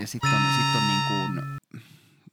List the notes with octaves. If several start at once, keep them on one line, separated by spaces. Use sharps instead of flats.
C#3 A#5 E6 A6 D#7